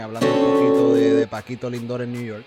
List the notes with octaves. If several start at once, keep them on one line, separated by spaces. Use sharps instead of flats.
D3 C4 C#4 F#4 A4